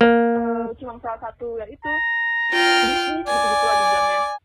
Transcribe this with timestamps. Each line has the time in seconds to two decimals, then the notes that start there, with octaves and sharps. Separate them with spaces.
0.01 A#3
1.84 A#5
2.52 F4 G5 F6
3.27 D5 G#5